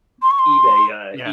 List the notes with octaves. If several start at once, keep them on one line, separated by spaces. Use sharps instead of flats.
C6
C#6
C6